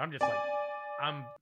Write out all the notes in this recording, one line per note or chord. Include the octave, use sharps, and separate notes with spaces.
D5 G#5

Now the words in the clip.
I'm just like I'm